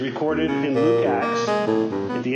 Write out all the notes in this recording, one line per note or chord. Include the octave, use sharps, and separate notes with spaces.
E2
C#3
A#2
G2
A#3
G#3
A2
G2
B3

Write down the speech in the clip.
recorded in Luke Acts, at the